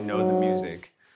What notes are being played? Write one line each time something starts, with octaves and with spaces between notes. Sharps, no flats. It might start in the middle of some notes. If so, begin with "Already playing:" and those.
Already playing: G#2
F#3